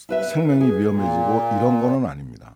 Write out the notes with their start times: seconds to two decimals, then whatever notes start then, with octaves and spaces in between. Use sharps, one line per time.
0.09 E4 B4 E5
0.61 G#4
0.93 A#2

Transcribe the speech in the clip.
생명이 위험해지고 이런 거는 아닙니다.